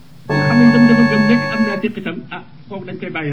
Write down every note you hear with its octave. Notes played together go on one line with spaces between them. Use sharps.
G1 C#5 A5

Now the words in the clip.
Ki nga xam itam dafa gëm nekk am naa itam ah kooku dañ koy bàyyi